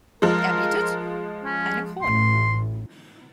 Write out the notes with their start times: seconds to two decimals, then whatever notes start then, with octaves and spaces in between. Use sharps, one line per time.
0.22 F3 G#3 A#4
1.44 C#4
2.02 A1 A2 C6